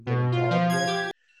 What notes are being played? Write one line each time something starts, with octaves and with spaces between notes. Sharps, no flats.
B2
F4
F3
G#6
G4